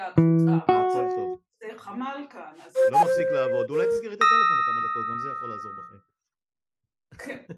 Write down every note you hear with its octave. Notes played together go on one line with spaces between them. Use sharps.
E3
F#4
C5
G#5
C5
A#4
D#6 E6 A#6